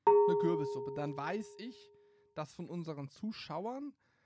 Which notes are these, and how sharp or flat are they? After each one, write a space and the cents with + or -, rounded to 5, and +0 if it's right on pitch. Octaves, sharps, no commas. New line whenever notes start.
G#4 -15 A#5 -20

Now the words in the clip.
eine Kürbissuppe, dann weiß ich, dass von unseren Zuschauern